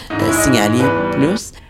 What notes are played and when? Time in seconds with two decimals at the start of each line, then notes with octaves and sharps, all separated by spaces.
0.10 G#2 D#4
0.19 E4
0.27 G#3 C#5
0.37 D#5
0.45 G#2
0.62 G#2
0.79 E2 B4
0.97 G3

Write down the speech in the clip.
euh, signaler plus,